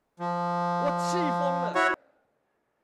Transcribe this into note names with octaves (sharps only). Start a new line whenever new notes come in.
F3
E4 F#4 C#5